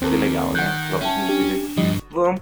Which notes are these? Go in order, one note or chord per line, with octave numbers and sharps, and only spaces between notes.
D#2 C4 A4 A#4
D#3 F#5 F#6 G6
C#4 E5 G5 A5
D4 G4
G2 D3 F3 G3 D#5